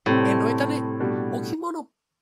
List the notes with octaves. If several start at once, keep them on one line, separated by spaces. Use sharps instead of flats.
A2 C3 G3 C4
B2 G3 D4 F#4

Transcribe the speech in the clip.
ενώ ήταν όχι μόνο